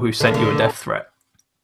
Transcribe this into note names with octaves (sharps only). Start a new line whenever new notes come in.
D3
A#3
D3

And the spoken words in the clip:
who sent you a death threat.